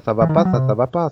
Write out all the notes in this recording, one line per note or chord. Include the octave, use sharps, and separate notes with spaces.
E3
D#3
G3
F#3
C3